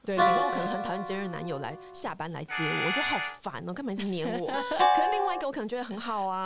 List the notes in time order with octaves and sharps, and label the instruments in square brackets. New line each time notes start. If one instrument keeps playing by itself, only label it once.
[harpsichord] F4 F#4 D5 E5 F5 B5
[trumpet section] D4 G#4 A#4 D5 F#5
[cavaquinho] B4
F#4 C5 D5 G#5